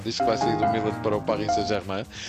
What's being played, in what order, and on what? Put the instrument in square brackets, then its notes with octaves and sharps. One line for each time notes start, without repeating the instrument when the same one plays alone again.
[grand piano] C3 [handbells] F5
[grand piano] D#3 G#3 F4 [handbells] G#5
[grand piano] C2 [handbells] F5
[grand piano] A#2 A#3 D#4
G#1
G#2 D#3 C4 D#4
[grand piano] D#2 [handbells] F5